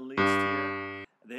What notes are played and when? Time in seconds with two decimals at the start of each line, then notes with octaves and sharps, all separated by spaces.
0.17 G2